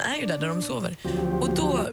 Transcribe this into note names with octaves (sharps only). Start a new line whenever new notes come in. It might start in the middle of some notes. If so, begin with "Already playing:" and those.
D4
D2 F3 F#3 C4 G4